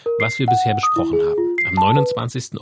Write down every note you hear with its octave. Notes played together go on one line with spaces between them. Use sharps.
A#4
C7
F#5
D#6
E4
G#4
F4
C7
A5
B4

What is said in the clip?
was wir bisher besprochen haben. Am 29.